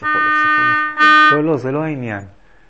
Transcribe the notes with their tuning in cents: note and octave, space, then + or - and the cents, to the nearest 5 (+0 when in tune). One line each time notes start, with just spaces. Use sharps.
D#4 -40
D#4 -35